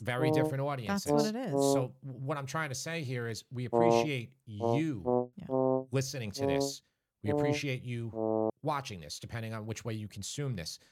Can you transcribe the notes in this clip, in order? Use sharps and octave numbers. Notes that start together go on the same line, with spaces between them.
D#3
D3
C#3
A#2
A#2
B2
C3
C#3
D3
A2